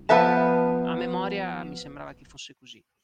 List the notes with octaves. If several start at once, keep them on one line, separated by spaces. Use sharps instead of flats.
F3 B3 B4 E5 A5